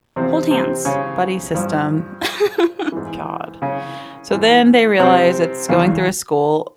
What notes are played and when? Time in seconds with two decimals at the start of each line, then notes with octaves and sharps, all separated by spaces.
0.16 E2 C3 F3 C4
0.51 C3 C4
0.85 C#3 C#4
1.54 G2 F3
2.92 G#2 E3
3.62 C#3 C#4
4.31 G#2 E3
4.99 C3 C4
5.69 E2 C#3 E3